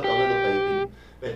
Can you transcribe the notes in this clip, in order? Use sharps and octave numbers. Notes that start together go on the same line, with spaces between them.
G4